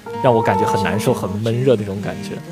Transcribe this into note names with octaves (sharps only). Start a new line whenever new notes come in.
A#4
A4
A3
B5